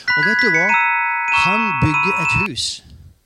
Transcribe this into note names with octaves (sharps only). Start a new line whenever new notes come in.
B5 F#6 B6
G#6
B6
C#7
A#5 E6 D#7
D#7
A#5 C#6 E6 E7
B5 E6 D#7
E7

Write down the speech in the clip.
Og vet du hva? Han bygger et hus